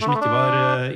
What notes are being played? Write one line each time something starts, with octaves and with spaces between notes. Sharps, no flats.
A3
B3
A3
D4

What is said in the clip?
som ikke var eh,